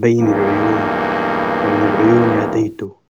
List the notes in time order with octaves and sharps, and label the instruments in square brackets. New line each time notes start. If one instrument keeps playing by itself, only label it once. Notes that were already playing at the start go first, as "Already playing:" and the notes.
[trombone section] B1 E2 G2 A#3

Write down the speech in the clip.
بين العيون. ومن العيون أتيت